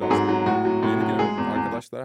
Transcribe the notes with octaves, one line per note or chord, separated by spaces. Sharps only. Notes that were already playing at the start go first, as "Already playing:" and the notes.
Already playing: G#2 F#3 A4
G#2 G#4
F#3
A2 F#4
F#3
A2
F#3
G#3 G#4
E2
E2